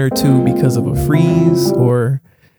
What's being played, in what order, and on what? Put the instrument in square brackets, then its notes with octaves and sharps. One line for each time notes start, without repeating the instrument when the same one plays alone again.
[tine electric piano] G#3 C4 [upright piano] A#3
[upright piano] F3
F4
A#3
C#3
F4
[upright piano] F2 [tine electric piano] C4 E4
[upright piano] F2
F2
G3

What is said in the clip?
or two because of a freeze or